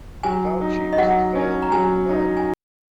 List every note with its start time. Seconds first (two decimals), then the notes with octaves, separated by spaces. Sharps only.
0.23 F#3 G#5
0.61 D#4
0.93 D#5
0.97 F#3 F#5
1.35 C#4
1.62 A#5
1.72 F#3 G#5
2.09 D#4
2.37 G#5